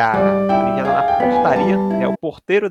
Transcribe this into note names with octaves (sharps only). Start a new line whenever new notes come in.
G3 D5
E4 G5
G#4 F5
G5
B3
G#5
G3 A5
E4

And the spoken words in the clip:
a, ali já está na portaria, já é o porteiro